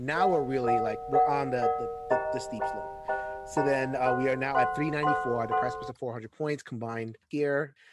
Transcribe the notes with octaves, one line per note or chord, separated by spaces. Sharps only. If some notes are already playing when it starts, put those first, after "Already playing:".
A#4 D5 F#5
A#4 D5 F#5
A#4 D5 F#5
A#4 D5 F#5
G4 C5 D#5 G5 A#5
G4 C5 D#5 G5 A#5
G4 C5 D#5 G5 A#5
G4 C5 D#5 G5 A#5
A4 C5 F#5 C6
A4 C5 F#5 C6
A4 C5 F#5 C6
A4 C5 F#5 C6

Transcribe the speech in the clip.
Now we're really like we're on the the, the, the steep slope. So then uh, we are now at 394. The precipice of 400 points combined here.